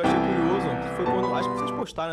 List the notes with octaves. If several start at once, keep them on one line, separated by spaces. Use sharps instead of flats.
C2 C3 E3 B3 G5
B2 G3 B3 A5
B5
C6
D6